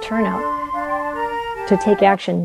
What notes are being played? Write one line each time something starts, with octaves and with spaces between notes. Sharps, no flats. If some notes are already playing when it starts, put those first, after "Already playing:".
Already playing: A4
C6
D4
D4 F5
G5
A5
A#4 A#5
G4 A5
D4 F5